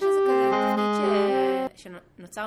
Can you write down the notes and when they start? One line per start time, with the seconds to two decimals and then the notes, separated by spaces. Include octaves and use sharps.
0.01 G4
0.26 C4
0.51 G#3
0.76 G#3
1.02 G4
1.28 C4